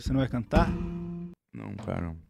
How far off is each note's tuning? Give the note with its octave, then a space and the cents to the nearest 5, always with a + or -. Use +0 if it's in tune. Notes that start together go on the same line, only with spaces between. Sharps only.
D4 +15
F3 -25